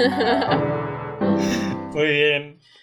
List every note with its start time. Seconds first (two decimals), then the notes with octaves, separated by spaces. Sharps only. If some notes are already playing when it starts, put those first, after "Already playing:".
Already playing: G2 F#3 C4
0.12 F#5
0.25 F#5
0.30 E5
0.47 E1 E2 D3 D5
1.21 G2 E3 G3 C4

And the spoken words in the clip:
Muy bien.